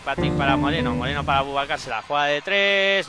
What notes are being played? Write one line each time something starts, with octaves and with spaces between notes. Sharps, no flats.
F1 D#2 D3 F3
D4
B3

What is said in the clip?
Patrick para Moreno. Moreno para Bubacar. Se la juega de tres.